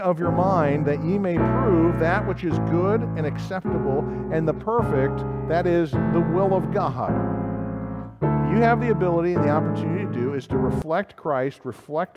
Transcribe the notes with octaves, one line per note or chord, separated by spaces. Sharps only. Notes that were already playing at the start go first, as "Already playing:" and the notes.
A1 A2 E3 A3 C4
B1 B2 A3 E4 A4
A1 A2 E3
C2 B2 G#3
C2 C3 G#3 D4 G#4
F1 F2 E3 A3
A1 A2 F3 G#3 C4
D2 D3 A3 E4 A4
A2 E3 G#3 D4 A4
E1 D2 C3 G#3